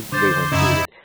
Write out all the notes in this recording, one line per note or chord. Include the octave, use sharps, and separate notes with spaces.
D3 C5 D6 G6 A6
F#2 C#3 D#4 E4 D#5 A#5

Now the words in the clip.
they were included.